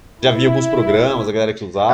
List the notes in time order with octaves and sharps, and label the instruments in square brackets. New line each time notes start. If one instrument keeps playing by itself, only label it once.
[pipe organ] E4